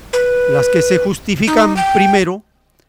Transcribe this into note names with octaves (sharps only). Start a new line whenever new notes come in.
B4
D#4
G5